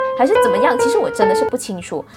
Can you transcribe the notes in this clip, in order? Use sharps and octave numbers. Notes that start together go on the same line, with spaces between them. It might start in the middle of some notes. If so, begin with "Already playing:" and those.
Already playing: C5
B4
B4
A#4
A4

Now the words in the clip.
还是怎么样？其实我真的是不清楚。